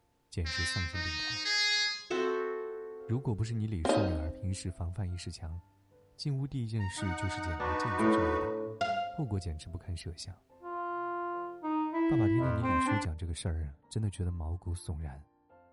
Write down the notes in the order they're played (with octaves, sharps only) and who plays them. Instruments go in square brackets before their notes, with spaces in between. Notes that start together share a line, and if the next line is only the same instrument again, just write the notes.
[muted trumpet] C4
D#4
G#4
[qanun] C4 F#4 A4 E5
[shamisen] C4 D#4
[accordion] A#5
D#4 F#5
[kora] D4 [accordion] D#4 F#4 B4
[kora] A2
[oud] F5
[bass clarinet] F4
D#4
E4
F2
C4
D4